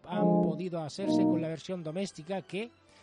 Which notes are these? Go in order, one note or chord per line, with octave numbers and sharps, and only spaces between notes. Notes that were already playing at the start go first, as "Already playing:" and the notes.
D3 F3 G#3
B2 F#3 A#3 D#4